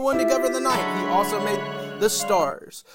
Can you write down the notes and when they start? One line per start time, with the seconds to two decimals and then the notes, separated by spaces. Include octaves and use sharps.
0.12 E4 F4 G4 E5
0.70 D3 F#3 G#3 A4 C#5 B5 F#6
2.20 G3 F5 C6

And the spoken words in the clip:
one to govern the night. He also made the stars.